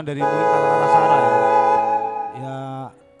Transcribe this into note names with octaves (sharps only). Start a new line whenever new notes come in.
A2 G#4 B4 G#5